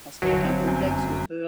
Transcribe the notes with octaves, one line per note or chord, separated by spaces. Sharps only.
G1 F#3
C4
F#2
F#2